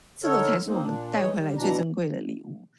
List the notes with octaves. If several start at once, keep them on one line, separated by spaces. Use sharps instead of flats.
D3 D#4 A4 A#4 C#5
A#3 C4 D#4
A#2 D4
E3 G#3 D#4 C#5
G3
B2 E3 D4 A#5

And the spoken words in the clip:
这个才是我们带回来最珍贵的礼物。